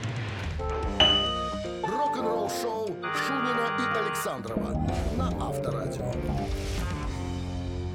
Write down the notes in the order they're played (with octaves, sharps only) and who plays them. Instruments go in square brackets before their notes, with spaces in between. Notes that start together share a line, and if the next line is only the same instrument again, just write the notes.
[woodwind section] C4 A4
[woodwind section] D#5 [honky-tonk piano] F#7
[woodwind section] A5
F2
[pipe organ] D#3 G#4 A#4 D6 D#6 F#6
[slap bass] G#3
D#2
E2
D2
F2
D2
C#3
C#3
C3
B2
D2
C#2